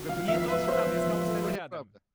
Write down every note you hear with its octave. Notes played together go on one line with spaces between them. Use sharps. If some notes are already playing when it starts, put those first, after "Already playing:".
Already playing: F#4
F3 F5
F3 E5
F3 B4
B3 C5
F3
F3
A3